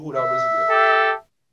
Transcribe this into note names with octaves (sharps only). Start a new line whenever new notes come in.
E5
G4 A4